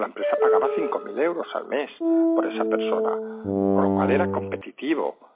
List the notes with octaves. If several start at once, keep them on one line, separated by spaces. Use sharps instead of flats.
D5
A4
G#4
E4
A3
G2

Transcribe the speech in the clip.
la empresa pagaba 5.000 euros al mes por esa persona, con lo cual era competitivo.